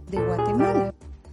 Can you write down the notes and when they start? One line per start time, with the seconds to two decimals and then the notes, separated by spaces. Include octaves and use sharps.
0.17 A#2 A4
0.39 G#4
0.59 G3 G4
0.74 G4